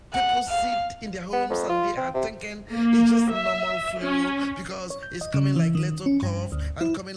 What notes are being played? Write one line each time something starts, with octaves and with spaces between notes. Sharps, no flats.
F#5
F5
B3
F2
F4
C4
C3
A#3
E5
C#4
C#5
G6
D#5
C#3
E3
D#3
C#4
G2
D2
E4